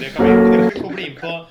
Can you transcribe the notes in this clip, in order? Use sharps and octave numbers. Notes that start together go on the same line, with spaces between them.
F#3 A#3 C#4 F#4 A4